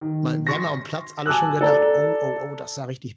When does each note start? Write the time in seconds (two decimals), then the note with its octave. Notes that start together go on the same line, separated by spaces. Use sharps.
0.01 D#3
0.47 C6 C#6 A#6
1.26 G#5 A5 D6 E6 F#6
1.61 A4 D5 A#5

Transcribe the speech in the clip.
man, wir haben ja am Platz alle schon gedacht, oh, oh, oh, das sah richtig